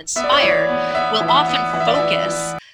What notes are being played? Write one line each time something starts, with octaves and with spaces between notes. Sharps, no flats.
B3 E5
D5
C#5
E3 D5
B3
F#5
B3 E5
E3
E5
F#5
B3
E3 F#5
E5
D5
E3 E5
E3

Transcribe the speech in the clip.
inspired, we'll often focus